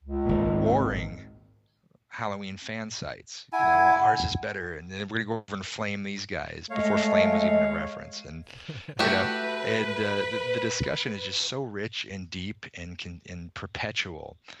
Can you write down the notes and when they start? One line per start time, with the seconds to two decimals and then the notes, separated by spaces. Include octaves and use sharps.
0.04 C#2
0.25 G#1 A#2
3.53 E4 F#5 G#5
6.70 G#3 A3 C#5 D#5 F5
8.99 A3 F#4 G4 B4